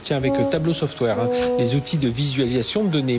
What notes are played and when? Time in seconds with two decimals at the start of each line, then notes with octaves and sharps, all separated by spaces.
0.21 C#4
1.14 B3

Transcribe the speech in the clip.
Tiens, avec Tableau Software, hein, les outils de visualisation de données.